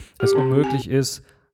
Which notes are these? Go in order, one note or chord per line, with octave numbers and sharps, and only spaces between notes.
G4
C4
G#5